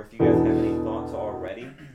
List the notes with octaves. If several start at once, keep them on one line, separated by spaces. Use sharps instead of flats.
E2 B2 B3 D4 A4